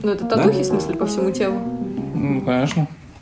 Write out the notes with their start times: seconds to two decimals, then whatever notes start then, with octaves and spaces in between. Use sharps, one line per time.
0.22 A#3
0.38 C#3
0.54 F#3
0.70 D#2
0.86 E4
1.01 G#3
1.18 C4
1.33 B2
1.49 A#3
1.65 B2
1.81 G3
1.97 C#2
2.13 D4
2.29 G3